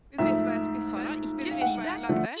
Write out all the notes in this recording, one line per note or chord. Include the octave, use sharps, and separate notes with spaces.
G#2 F3 A3 E5
F5
F#5
D3 F3 A3